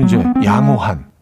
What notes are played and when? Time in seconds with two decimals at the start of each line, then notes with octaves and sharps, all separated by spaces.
0.03 F#3
0.14 B3
0.25 B3
0.35 C4
0.46 G#3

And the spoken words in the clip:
이제 양호한,